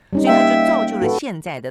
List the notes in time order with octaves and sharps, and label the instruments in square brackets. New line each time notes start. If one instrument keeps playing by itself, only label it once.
[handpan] G3 C#4 D#4
[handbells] A#3 G5 [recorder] E5
[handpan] F#4 A4 B4